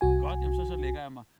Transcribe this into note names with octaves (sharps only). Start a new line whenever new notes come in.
C2 F#4 G#5